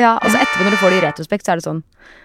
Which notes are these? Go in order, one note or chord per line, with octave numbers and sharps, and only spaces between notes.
F#4 A4 A#4 D5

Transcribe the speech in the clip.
Ja, og så etterpå når du får det i retrospekt, så er det sånn